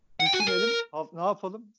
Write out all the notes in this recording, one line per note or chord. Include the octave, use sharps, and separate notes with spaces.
F#5
G5
F#4
G#5
A#4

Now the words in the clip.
düşünelim. Ne yapalım?